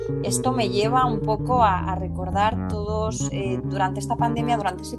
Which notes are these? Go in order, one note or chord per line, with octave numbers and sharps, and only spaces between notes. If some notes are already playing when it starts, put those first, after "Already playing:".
C#3
B2
B2
C#3
D3
D3
D3
F#2
E2
F#2
F#2
E2
E2
B2
C#3
C#3
B2
C#3
D3
D3